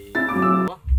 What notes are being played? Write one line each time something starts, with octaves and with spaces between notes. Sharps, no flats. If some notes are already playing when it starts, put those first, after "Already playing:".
E4 A6
D6
F#3
E6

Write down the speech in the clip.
apa